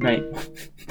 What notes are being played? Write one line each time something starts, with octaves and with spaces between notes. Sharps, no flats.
E4
A#4
D#5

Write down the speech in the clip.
Wait.